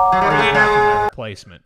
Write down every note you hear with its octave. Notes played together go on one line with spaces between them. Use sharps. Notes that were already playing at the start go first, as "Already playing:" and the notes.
Already playing: C#5 F#5 A#5 D6
F#3
G3
G#3
A3
G#3